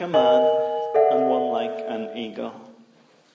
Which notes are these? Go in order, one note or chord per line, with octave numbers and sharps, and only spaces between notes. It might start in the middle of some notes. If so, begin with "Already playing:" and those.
A#4 D#5 G#5 F#7
A4 D5 E5 F#5